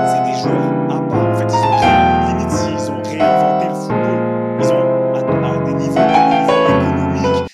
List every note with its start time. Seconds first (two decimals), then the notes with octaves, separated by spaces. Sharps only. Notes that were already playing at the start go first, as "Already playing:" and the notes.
Already playing: C3 F3 G#3 E5 F#5
0.43 C#3 E3 G3 A#3 D4
1.12 A2 F3 G#3 C4 F4
1.53 A#5
1.63 A5
1.72 G#5
1.82 E2 B2 F#3 A3 F5 G5
2.51 G#2 F3 A3
3.20 D#3 G3 C4 E5 F#5
3.89 A#2 F3 G#3
4.58 C3 F3 G#3 C4 E4
5.27 F#2 C#3 E3 G#3
5.96 E3 A3 C#4 E5 F#5
6.09 G5
6.14 F#5 G#5
6.31 F5 G5
6.48 B4 C#5
6.65 F2 C#3 F#3 A3
7.24 B4